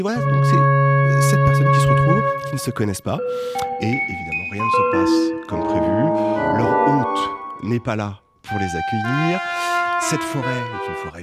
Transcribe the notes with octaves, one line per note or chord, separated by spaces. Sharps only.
C#3 C#5
B4
G5
C#7
D#7
C6
B4
E4
A2 G#3 D#4
E2 A2 C#3 D4 B5 F#6
A#3 D4 G4 B4
C#6
G5
F4
E4
B4
G4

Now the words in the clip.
voilà, donc c'est sept personnes qui se retrouvent, qui ne se connaissent pas. Et évidemment, rien ne se passe comme prévu. Leur hôte n'est pas là pour les accueillir. Cette forêt est une forêt